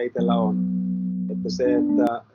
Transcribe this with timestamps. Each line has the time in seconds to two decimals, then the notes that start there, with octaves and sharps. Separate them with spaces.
0.19 F#3 B3
1.65 D4
1.78 B3
1.89 A3 D4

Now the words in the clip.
itsellä on. Että se, että,